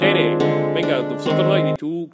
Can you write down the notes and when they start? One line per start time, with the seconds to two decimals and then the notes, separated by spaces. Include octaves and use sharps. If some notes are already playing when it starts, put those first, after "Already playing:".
Already playing: D#3 G#3 C4 D4 F4 G#4
0.40 D3 G#3
0.83 D4
1.25 D#3 G#3 C4